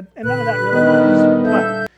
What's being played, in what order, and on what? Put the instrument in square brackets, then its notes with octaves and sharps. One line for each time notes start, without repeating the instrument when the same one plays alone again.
[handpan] A#2 D3 [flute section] B4 F#6
[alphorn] D#3 [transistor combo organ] B3 D#4 [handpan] D4 A#4
[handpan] G3
[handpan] A4 E5 F5 [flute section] G6